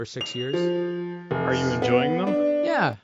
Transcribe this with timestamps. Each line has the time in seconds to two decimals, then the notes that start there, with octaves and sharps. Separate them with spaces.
0.21 F7
0.53 F3
1.31 F1
1.82 B3
2.27 D4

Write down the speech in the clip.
or six years. Are you enjoying them? Yeah,